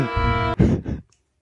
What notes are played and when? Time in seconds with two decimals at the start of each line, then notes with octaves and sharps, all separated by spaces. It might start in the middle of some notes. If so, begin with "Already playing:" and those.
Already playing: E3 A#3 E4
0.16 A2
0.23 A#2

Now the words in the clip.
Können